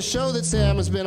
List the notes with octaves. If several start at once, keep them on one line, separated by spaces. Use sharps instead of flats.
E3
C#2
F#2